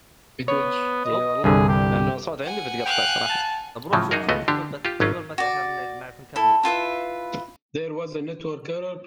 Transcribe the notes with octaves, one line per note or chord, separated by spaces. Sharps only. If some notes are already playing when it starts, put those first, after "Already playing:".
B3 C#5
D#5
C2 G2 D3 G#4
G4
F#5 G#5
F5 G5 F#6
A5
A2 C#3 F3 F#3
D#4 F#4 G#4 A#4
C#2 A3 B3 F#4 D#5
D3 D4 G4
F4 G4
G#1 F#3 C#4 F4
F#4 D5
E4 A4
E4 F4 B4 E5